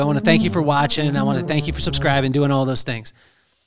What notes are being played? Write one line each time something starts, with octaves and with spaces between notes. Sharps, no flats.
G#3
A3
G2
C#3
A#3
D#3
G#3
F3
D3
C#2
C#3
F2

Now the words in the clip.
I want to thank you for watching. I want to thank you for subscribing, doing all those things.